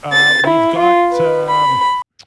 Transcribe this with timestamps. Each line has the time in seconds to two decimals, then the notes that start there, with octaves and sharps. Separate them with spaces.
0.13 A6
0.48 E4
0.78 F4
1.11 B4
1.49 B5